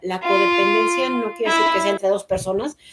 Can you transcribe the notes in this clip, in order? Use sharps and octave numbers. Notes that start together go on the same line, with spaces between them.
F4
E4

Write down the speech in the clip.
La codependencia no quiere decir que sea entre dos personas,